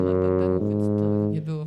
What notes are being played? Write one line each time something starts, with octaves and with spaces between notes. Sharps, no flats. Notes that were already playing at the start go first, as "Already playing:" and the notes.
Already playing: F#2
G#2